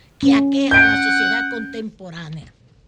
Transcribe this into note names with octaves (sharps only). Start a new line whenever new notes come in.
C#4
F#5 G6 D7